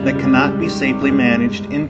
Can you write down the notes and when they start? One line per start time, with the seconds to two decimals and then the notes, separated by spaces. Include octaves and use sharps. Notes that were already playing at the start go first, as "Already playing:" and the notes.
Already playing: C#3 G3 D#4
0.15 G#3
0.39 G#3
0.61 D#3
0.84 C3
1.05 G#3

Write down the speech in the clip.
that cannot be safely managed in